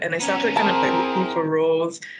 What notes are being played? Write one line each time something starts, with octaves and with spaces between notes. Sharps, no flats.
B3 C#4 A#5
C4 E4 G#4 A#4 A5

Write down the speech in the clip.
And I started kind of like looking for roles,